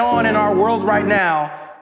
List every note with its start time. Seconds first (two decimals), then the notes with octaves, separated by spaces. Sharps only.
0.02 D5
0.12 G2 D3 F#3 A#3 C#5
0.91 G2 D3 F#3 A#3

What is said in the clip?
on in our world right now